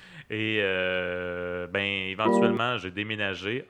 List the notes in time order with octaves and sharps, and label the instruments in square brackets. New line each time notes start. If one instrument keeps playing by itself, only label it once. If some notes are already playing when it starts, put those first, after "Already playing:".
[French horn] G3 [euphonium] A#3 [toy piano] F4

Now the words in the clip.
Et euh, ben, éventuellement, j'ai déménagé.